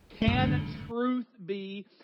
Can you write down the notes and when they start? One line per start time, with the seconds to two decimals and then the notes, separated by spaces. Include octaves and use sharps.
0.22 A3
0.27 F#2
0.33 E3
0.39 D3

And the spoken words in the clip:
Can truth be